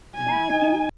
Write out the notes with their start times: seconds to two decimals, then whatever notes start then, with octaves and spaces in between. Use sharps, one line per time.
0.15 G#5
0.50 D#4